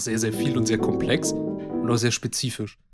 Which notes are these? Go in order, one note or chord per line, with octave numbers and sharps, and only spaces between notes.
A2
G3 B3 E4
A2
G3 C4 F#4 A4
D#3
A3 D#4
G3
B3 E4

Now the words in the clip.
sehr, sehr viel und sehr komplex und auch sehr spezifisch.